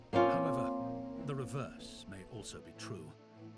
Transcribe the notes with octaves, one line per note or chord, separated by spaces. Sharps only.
A#3 C4 C#4 F4